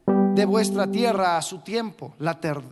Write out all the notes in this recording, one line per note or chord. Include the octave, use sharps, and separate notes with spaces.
G3 B3 G4